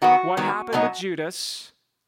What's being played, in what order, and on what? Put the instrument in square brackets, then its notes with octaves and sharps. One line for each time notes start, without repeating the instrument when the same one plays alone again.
[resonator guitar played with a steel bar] D#3 F#3 B3 F#4
D#3 F#3 B3
B2 F#3 B3 D#4